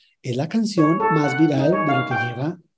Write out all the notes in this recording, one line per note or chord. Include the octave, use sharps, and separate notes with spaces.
C#5
A4
F#5
D#4
C#5
F5
G5